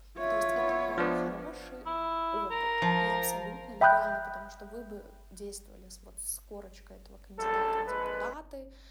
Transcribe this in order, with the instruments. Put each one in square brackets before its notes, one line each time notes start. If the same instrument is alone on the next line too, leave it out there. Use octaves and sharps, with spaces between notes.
[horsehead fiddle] F4 C#5 [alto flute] E5
[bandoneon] B3
[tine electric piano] F3 B3 [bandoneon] D4
[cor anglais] E4
A#4
[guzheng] F3
[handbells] E5 G5 B5 D#6 F#6 G6
[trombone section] A#1 F#2 A4
A#1 G#3 B4